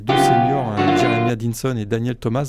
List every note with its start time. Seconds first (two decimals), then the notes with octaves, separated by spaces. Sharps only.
0.09 C#3 F#3 B3 D#4 F4 G4
0.77 D3 F#3 A#3 F#4
0.88 F4
0.99 F4